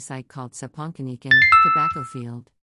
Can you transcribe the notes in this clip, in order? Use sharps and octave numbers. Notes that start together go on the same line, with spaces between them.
A6
C7
E6